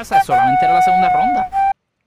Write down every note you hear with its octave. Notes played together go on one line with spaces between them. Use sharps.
G5
F#5
G5
F#5
G5